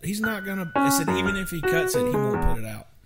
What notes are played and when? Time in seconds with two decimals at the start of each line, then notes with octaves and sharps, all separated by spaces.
0.24 F#6
0.76 C#4
1.08 F#2
1.26 F6
1.63 F#4
1.94 B3
2.14 G#3
2.34 E2